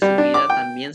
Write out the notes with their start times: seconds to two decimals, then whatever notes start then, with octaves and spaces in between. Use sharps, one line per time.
0.02 G3
0.18 D4
0.34 D6
0.50 G5